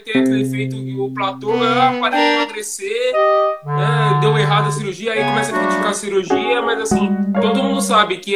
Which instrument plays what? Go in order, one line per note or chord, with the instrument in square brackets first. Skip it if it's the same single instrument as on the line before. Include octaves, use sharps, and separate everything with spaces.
[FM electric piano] C3
[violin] B3
[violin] D4 A#4 [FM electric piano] G5
[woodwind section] G4 D#5
D3
C#3 B3 C#5 G#5
F#3 G3 A3 A#3 D4 F#4
[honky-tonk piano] C#4 F#4 G#4
[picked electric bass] G3 G#3 [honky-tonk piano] F#4
[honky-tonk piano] A#4 C#5 F5